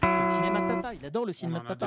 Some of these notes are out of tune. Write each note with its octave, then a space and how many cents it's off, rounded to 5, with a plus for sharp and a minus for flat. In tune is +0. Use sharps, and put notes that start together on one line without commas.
F#3 +0 E4 +35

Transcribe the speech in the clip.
C'est le cinéma de papa. Il adore le On cinéma en de a papa.